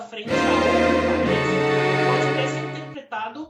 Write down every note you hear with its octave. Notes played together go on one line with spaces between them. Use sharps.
E2 A#3 C#4 D#4 F4 C5
C#3 F#3 D#4 F#4 A4